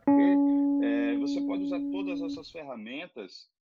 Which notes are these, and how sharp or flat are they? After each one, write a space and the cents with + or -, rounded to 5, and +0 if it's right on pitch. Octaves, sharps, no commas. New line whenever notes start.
C#4 +35